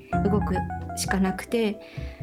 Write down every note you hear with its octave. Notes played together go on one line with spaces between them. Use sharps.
F2 C#3 F3 F5
F#5
G#5
G#5
F#5
F5
F#5
F#5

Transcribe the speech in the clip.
動くしかなくて